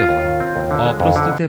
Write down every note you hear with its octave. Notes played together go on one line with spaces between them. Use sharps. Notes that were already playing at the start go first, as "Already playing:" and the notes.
Already playing: F4
D#2
D#3
C4
D#2
D3
G#3
F2
D3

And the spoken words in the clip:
হয়, অপ্রস্তুতে